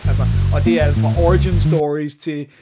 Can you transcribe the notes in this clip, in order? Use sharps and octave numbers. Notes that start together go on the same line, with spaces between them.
G1
A1
F#1
A#3
F1
A2
D#1
C#2
G1
D#3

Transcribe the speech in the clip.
Altså, og det er alt fra origin stories til,